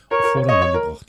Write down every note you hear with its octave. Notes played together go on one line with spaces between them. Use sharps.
A#4 C#5
A#4
C#5
C#5 D#5
C#5
A#4